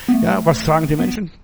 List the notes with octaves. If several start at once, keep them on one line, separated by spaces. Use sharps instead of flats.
B3
A3
B3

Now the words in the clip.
ja, was sagen die Menschen?